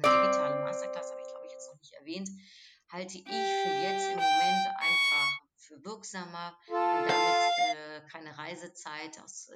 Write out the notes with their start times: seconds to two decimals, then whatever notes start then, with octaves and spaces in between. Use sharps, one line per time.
0.04 C4 D5
3.30 G4
4.20 G5
4.82 C#6
6.70 F4 A4
7.10 F5